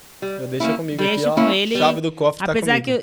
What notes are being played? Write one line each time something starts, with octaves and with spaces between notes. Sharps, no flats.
G3
A#3 C#4 E4
G3
A#3 C#4 E4
G3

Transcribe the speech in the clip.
Deixa comigo Deixa aqui, ó. com ele. Chave do cofre tá Apesar comigo.